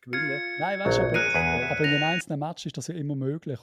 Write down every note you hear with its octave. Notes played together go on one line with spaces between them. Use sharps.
F4 G#6 C#7
A#1 F#3
G#4 A#4 F#6 C#7 D#7
E2 G#4 B4
E5
A#6 F7